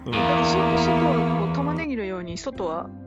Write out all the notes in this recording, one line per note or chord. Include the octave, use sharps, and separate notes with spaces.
E2 A#3 B3 E4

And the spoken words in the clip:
うん。だって外、外はこう、玉ねぎのように、外は